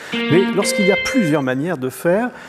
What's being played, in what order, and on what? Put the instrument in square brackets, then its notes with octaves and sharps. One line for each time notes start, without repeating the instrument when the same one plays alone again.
[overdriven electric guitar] A#3
C5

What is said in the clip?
mais lorsqu'il y a plusieurs manières de faire,